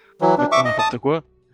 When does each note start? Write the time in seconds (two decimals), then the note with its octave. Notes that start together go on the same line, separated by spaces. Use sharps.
0.21 E3 F#3
0.38 D4
0.52 E5 C#6 D6
0.65 D#5
0.79 A5 D#6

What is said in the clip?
complètement n'importe quoi